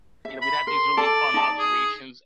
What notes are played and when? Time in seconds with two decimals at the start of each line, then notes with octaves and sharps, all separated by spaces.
0.25 E5
0.42 B5
0.67 A#4 C6
0.97 A4 D5 A5
1.34 D#4 A5
1.59 G#4